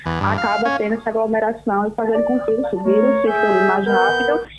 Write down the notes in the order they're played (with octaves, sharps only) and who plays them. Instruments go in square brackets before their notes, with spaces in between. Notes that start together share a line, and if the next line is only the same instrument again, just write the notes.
[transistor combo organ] E2
G2
F5
C#4
[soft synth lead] D5
[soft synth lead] A3 [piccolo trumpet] A#4 [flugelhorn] C#5
[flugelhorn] G#4 [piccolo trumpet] E5 [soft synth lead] G6
[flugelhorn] B3 [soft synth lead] A#4 [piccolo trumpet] G6